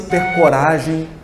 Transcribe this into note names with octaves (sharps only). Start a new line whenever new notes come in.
F3 F#5
F#3
F3